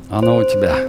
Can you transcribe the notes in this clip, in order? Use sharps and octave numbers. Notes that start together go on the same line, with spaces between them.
C5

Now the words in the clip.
оно у тебя.